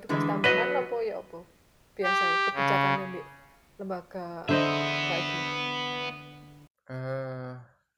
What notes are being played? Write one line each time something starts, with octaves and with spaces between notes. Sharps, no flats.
D3 E3 G#3
F#3 B3 B4 D#5
G4
C#3
D3 B3 C5 D#5 E5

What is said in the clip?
tugas tambahan apa ya apa biasa ya kebijakan ini lembaga Pak Edi Eh,